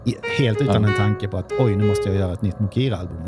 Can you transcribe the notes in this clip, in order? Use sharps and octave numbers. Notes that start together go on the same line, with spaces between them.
A#4
G#4
F#4
G#4
G#4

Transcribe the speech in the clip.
helt utan ja. en tanke på att oj, nu måste jag göra ett nytt Mokira-album.